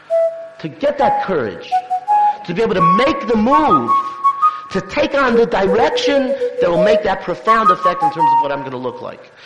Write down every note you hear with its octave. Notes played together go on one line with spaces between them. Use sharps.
E5
G#5
F#5
F#5
G#5
C#6
C#6
D#6
C#6
C#6
D#6
A#4
B4
A#4
B4
B4
C#5
C#5
B4
B4
D#5
C#6
D#6
C#6
G#5
A#5